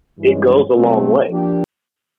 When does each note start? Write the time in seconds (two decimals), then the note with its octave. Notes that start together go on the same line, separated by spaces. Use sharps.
0.18 G2 E3 G#3 C#4
0.75 B2 F#3 A3 C4
1.30 F3 A#3 D4 G4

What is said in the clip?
It goes a long way.